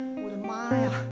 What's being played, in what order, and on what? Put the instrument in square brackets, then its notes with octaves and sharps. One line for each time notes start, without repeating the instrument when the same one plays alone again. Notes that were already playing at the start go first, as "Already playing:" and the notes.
Already playing: [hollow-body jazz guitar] C4
D#4
G4
[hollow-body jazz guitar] A#2 [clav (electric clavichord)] C4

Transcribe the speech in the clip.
我的妈呀！